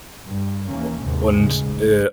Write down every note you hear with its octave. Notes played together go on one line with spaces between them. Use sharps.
G2
D#2 E3 A#3 C#4
D#2 G#2 C3
A2 C#3 G#3
A1 G#2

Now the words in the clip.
Und äh,